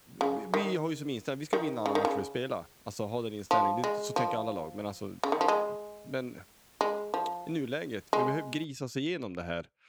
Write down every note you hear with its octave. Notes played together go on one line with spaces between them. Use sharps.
C#3
D#3
D#3
C#3
D#3
C#3
F3
G#3
F3
C#3
D#3
F3
G#3
G#3
F3
G#3